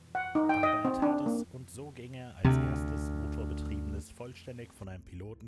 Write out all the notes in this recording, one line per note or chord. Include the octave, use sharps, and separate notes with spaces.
F#5
D#4
G5
D#5
C4
D4
A#3
D2 C3